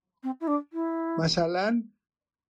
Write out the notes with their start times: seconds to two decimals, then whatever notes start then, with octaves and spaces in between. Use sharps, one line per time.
0.23 C4
0.40 E4
0.47 D4
0.73 E4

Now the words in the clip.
مثلا